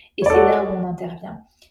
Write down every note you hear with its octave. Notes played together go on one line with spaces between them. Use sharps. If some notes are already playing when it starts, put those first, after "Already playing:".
F#4 A4 C#5 D5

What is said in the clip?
et c'est là où on intervient.